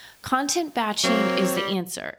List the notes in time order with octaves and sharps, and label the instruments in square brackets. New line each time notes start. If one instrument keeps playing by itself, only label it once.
[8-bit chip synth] F#3 C4 C#5 [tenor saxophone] A#3
[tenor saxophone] G3